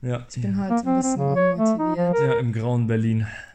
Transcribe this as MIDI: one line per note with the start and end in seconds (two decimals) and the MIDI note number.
0.70 0.78 58
0.84 1.02 60
1.03 1.17 60
1.17 1.31 49
1.36 1.51 73
1.57 1.73 57
1.79 1.92 63
1.96 2.13 53
2.13 2.25 70
2.27 2.38 70